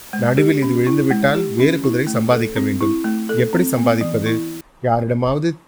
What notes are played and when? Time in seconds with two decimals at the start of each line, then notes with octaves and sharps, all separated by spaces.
0.13 G#3
0.37 G4
0.62 C#4
0.87 E4
1.11 G#3
1.35 G4
1.60 C#4
1.84 E4
2.07 A3
2.31 A4
2.56 C4
2.81 E4
3.04 A3
3.29 A4
3.53 C4
3.78 B3
4.01 E3
4.26 E4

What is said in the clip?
நடுவில் இது விழுந்துவிட்டால் வேறு குதிரை சம்பாதிக்க வேண்டும். எப்படி சம்பாதிப்பது? யாரிடமாவது